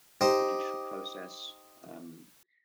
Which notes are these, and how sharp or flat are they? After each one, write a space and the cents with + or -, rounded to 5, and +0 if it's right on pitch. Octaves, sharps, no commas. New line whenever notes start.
D#4 +0 G4 +0 C5 +0